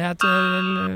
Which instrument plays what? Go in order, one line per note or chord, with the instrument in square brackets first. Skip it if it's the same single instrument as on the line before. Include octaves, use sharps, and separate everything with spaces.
[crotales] C#6 D#6 F6 G6 E7 F7